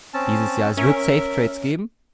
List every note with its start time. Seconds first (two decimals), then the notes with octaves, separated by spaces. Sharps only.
0.14 C4 C#4 A5
0.77 C#4 A#4 E5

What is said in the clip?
dieses Jahr, es wird Safe Trades geben.